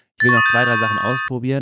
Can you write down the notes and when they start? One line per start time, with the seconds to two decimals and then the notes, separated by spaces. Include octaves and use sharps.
0.20 A6
0.29 C#6
0.37 D#6
0.46 G6